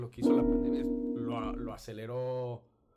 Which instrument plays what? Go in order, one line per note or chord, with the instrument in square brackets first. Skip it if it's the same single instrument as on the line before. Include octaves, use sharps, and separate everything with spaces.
[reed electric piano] B3 C#4 D4 E4 A#4